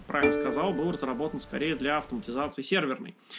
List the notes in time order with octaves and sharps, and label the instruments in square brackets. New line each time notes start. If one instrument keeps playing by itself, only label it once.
[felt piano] D4 A4 D7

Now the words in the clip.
правильно сказал, был разработан скорее для автоматизации серверной.